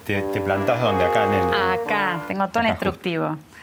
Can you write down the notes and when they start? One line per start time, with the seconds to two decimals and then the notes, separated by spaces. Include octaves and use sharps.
0.14 G2
0.52 A#3 D4 E4
0.84 A#3 C4 F#4 G#4
1.85 D3 D4 F4 B4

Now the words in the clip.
te- te plantás donde, acá en el. Acá, tengo todo el Acá instructivo.